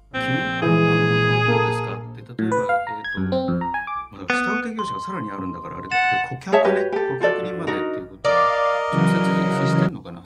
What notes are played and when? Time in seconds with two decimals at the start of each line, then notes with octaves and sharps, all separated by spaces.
0.14 A#1 C4
0.62 E3 G#3 G#4
1.48 A#3 A4
2.39 A2
2.52 B4
2.69 F5
2.87 A#5
3.04 G#6
3.17 F#2
3.32 C4
3.48 F2
3.61 A#5
3.74 G#5
3.87 D6
4.30 B3
4.79 C6
5.92 F#5 A6 E7
6.52 G#4 C#5 E5 A5
6.64 F#4 G4 B4 C#5
6.92 G4 A4
7.20 F4 F#4 A4 D5
7.67 D4 D#4 F#4 A#4
8.25 A#4 D5 D#5 F5
8.90 C#3 E3 F#3